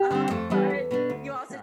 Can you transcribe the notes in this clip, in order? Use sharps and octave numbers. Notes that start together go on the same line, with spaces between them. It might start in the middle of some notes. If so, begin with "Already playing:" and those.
Already playing: G4 G5
D3 G3 C4
F2 A3 A4
E3 G3 B3 D4
E2
B2 B3 D4
D2